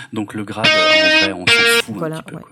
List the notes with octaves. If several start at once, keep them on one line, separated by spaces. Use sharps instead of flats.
D#4
A#3